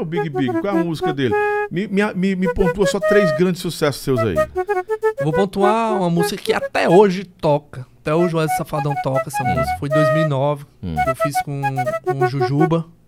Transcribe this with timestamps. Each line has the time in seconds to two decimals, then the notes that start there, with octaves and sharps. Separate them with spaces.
0.15 G#4
0.34 F#4
0.47 F#4
0.53 E4
0.72 E4
1.01 F#4
1.30 G#4
2.45 B4
2.59 A4
2.64 B4
2.83 C#5
3.02 D#5
4.16 E5
4.36 D#5
4.55 F#4
4.68 G#4
4.75 F#4
4.89 A4
5.02 A4
5.18 C#5
5.32 B4
5.61 F#4
5.89 F#4
6.18 G#4
6.47 A4
6.61 C#5
6.75 F#5
6.90 G#5
8.18 E5
8.48 F#5
8.76 G#5
8.89 G#5
8.95 F#5
9.14 E5
9.34 G#5
9.44 F#5
9.56 E5
9.66 F#5
9.91 D#5
10.97 F#5
11.06 E5
11.20 E5
11.35 F#5
11.63 G#5
11.77 F#5
11.86 D#5
11.92 E5
12.06 F#4
12.20 F#4
12.39 F#4
12.59 F#4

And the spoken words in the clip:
o Big Big? Qual é a música dele? Me, me, me, pontua só três grandes sucessos seus aí. Eu vou pontuar uma música que até hoje toca. Até hoje o Wesley Safadão toca essa música. Foi em 2009 Hum. que eu fiz com, com o Jujuba,